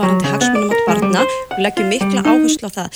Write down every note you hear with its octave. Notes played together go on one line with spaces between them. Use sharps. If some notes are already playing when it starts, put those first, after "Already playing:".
F#3
C#3
B3
D5
A#4
G#3
G3
C5
F#5
F4
G3
D#4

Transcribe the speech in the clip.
varandi hagsmunum átt barna og leggjum mikla áherslu á það.